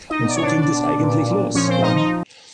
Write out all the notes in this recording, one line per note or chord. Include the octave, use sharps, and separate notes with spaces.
D#4 D#5
B2
D5
C#5
B2 D4 D5
B2
A#2
A#2
F3 C#4 C#5
C4 C5
F3 D#4 D#5
D#4 D#5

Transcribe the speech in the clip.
Und so ging das eigentlich los. Ja.